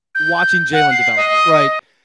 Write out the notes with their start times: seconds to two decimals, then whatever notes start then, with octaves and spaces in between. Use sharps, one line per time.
0.15 G6
0.73 F#5
0.91 C7
1.16 D#5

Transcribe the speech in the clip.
watching Jaylen develop, right?